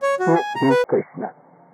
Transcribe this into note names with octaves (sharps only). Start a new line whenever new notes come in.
C#5
F#4
G#5
A#5
B4